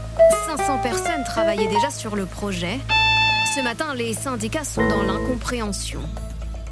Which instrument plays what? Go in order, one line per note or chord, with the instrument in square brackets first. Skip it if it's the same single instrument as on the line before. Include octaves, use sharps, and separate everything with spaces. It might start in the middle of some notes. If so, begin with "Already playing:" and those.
[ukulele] E5
G#4
G4
F#4
F5
E4
A4
A#5
[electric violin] A5
[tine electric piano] D#2 A2 A4 B4 C6 A#6